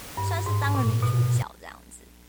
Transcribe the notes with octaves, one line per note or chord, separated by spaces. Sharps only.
G2
G#2
A#2
B2